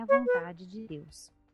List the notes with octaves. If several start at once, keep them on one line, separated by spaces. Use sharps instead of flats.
C#5
B4